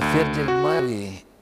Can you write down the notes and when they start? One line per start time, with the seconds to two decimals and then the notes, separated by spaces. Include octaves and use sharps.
0.01 D2
0.48 F#4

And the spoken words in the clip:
Virgin Mary